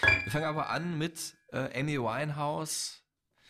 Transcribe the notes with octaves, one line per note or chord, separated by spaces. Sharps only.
G#6 D7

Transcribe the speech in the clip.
Wir fangen aber an mit äh, Amy Winehouse,